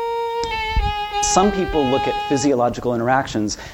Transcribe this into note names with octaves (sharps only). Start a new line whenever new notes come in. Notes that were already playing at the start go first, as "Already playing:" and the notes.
Already playing: A#4
A4
G#4
G#4
G4
G#4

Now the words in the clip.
some people look at physiological interactions